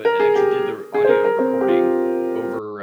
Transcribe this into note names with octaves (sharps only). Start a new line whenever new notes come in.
A#4
G#4
G4
G#4
C5
A#4
A#4
C4
G4
F4